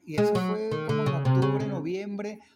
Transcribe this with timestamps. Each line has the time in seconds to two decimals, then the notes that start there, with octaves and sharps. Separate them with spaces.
0.18 G#3
0.35 F#3
0.71 D#3
0.89 D3
1.06 C#3
1.25 C3
1.42 C#3
1.60 C#3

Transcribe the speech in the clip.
y eso fue como en octubre, noviembre